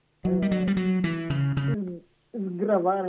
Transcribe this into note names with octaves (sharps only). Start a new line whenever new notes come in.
F#3
G3
F#3
G3
F#3
E3
C#3
C#3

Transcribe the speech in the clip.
eh, sgravare